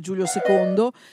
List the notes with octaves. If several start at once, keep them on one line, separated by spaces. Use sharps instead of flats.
F5 F#5
B4
D#5
D5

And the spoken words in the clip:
Giulio II